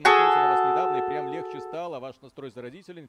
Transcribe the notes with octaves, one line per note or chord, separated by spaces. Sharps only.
F#4 G#4 A4